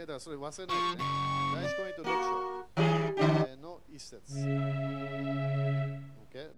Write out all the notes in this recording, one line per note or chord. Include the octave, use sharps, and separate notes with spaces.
F3 C#6
F#2 C#3 C#6
D5
A#3 F#4
D#3 G3 G#4
D3 D4 G4
C#3 E5